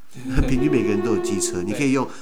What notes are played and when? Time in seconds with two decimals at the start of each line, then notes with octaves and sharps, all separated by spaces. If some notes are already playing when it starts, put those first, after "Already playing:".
0.23 C4
0.55 A3 F4 F#4